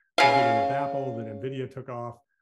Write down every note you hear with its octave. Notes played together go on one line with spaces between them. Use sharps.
C#3 F5